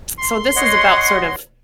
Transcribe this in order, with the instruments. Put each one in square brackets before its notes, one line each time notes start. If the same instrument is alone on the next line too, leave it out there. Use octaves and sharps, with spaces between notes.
[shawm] C6
[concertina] C#5 D#5 F#5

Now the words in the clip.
so this is about sort of